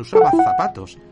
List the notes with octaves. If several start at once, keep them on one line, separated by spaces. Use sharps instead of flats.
A4
F#5
G5
E4
F#5